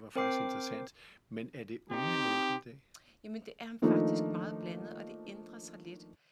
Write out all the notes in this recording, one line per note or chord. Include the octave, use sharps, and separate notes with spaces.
C4 A#4 C5 G5 D6 C7
C4 D#4 G4
D#3 F3 A3 A#3 D4 D#4